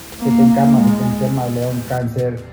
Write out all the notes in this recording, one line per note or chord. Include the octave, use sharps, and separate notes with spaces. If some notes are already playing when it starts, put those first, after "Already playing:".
A#3
A#3
G#3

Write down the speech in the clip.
se te encama, se te enferma, le da un cáncer,